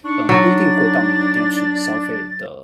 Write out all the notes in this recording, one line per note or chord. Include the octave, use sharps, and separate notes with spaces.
D4 D#4 C#6
F#3 A6